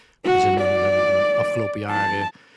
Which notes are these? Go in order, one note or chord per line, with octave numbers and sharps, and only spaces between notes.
F#4
D5
A5